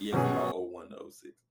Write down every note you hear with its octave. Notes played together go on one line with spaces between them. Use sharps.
B2 F#3 C#4 G#4